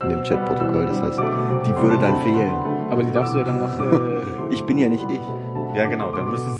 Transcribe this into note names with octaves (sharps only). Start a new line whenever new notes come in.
B2 F#3 C4 E6
B2 G3 B3
E3 G3 C4 E6
D3 G3 C4
B2 F#3 A3 D6
C3 F#3 C4
C3 E3 G3 C4 C6
A5
D3 A3 C4 B5
B5
D3 F#3 B3 C6
D3 F#3 A3 C4
B2 F#3 B3
D6
C3 E3 B3 E6
B2 G3 C4
A2 E3 G3 D6
D3 F#3 C4
E3 A3 C4 C6
A2 E3 G3 B3
B2 G3 B3 B5
B2 A3 C4
D3 F#3 A3 C4 A5
F#5
D3 A3 C4 D6
C6
B2 F#3 B3 D6